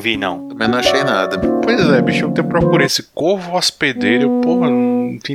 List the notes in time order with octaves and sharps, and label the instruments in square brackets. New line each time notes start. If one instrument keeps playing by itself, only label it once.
[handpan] C#4
F#4 F#5
C#5 D5 E5
A#3 C#4 D#4 F4 C5
D3 F3 F#3 A#3 B3 C#4
D#3 F3 A3 F4 B4 C5
[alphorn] B3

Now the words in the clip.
vi, não. Também não achei nada. Pois é, bicho. Eu até procurei esse corvo hospedeiro. Eu, porra, não tinha